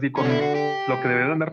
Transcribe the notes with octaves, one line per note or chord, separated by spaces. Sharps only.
D3 C#4
F#4
E4
F#4
G4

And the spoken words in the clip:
sí, con lo que deberían andar